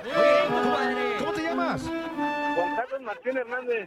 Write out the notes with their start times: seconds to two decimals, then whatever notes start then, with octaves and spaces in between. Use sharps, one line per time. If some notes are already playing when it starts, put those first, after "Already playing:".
0.11 D5 E5
0.47 B3 G#4
0.94 G#4
1.48 C4
1.85 E4
2.14 D4 A5